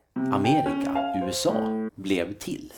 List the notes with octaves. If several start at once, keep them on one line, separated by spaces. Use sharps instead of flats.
C3
G5
C#4
F5
C5
A2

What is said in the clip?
Amerika, USA, blev till.